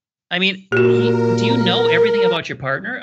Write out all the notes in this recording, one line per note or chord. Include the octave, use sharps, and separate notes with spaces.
A#2 F#4 G4 A#4